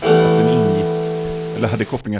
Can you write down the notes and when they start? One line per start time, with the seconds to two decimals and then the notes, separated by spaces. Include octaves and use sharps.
0.02 E3 G3 A3 B3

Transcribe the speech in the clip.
att den ingick, eller hade kopplingar